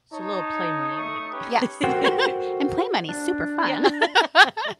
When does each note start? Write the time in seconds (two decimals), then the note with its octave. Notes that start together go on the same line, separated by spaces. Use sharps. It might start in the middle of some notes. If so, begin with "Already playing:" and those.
0.13 D#4 C#5 A5
0.96 A3 C#6 D#6
1.32 C#4 G4 B4
1.84 F#4 A4 A#4 C5 F#5 G5
3.09 D4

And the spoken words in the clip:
So a little play money, maybe. Yes. and play money's super fun. Yeah.